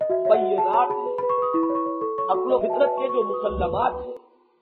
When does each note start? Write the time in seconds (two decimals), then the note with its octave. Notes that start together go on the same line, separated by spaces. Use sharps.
0.01 D#5
0.10 F#4 E5
0.25 C#5 E5
0.34 F#5
0.41 F#4
0.58 G#4 A5
0.73 C#5 B5
0.90 G#4 B5
1.06 B4
1.18 B5
1.23 B4
1.29 C#6
1.38 B4 D#6
1.53 E4 C#6
1.63 B5
1.70 C#5
1.75 C#6
1.86 C#5
2.01 A4 C#6
2.18 C#5 C#6
2.34 F#4
2.50 B4 D#5
2.61 E5
2.66 F#4 A5
2.73 G#5
2.82 B4 A5
2.97 F#4 C#6
3.09 C#6
3.14 F#4
3.22 C#6
3.29 B4 D#6
3.46 F#4 C#6
3.62 B4
3.78 B4
3.94 B4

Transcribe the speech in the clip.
بینات ہے، عقل و فطرت کے جو مسلمات ہیں،